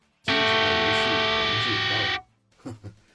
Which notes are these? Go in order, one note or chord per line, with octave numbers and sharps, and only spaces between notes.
A3 F#4 G4